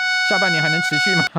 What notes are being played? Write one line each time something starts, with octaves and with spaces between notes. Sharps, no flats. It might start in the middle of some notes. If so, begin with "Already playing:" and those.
Already playing: F#5
F#5